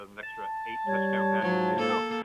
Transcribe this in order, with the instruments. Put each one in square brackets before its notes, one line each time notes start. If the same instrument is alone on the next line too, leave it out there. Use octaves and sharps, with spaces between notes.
[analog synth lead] A5
[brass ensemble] G3 [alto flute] C#5
[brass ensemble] G#2 F4 C5 [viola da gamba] F#3
[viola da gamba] A#3 A4